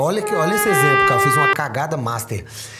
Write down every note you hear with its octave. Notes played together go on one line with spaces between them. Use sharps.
G#4
G4
G4